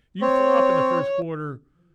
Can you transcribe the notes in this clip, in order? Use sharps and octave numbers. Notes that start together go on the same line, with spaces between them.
C4 C#5